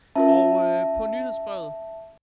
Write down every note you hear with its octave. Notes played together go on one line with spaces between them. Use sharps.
C#4 F4 A#4 E5 A5